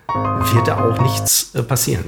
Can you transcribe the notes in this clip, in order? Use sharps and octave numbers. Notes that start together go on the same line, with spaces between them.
A#5 C#6
G#1
C6 D#6
G#1
C6 D#6
G#1 A#5 C#6
G#1 C6 D#6
G#1 A#5 C#6